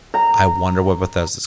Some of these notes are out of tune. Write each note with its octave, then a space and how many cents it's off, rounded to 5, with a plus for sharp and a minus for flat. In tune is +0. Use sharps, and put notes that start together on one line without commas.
A#5 -15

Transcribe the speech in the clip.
I wonder what Bethesda's